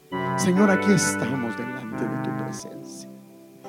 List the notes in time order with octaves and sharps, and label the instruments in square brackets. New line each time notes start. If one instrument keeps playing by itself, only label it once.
[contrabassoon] F#2 [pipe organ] C3 B5
[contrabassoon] G2 [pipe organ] A4 B4 F#5
[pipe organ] D4
[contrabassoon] G#1 [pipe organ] C3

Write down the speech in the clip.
Señor, aquí estamos delante de tu presencia.